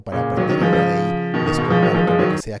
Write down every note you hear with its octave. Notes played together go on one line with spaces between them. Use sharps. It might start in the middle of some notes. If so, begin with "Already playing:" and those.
A#2 C#3
D#3 F#3
D#3 F#3
F3 G#3
C#3 F3
B2 D#3
B2 D#3
G#2 B2
F3 G#3
D#3 F#3
F3 G#3
F3 G#3
D#3 F#3